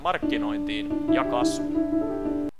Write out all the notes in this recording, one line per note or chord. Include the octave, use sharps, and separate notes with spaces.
D4
D4
E4
G4
E4
D4
E4
E4
A4
G4
D4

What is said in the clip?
markkinointiin ja kasvuun.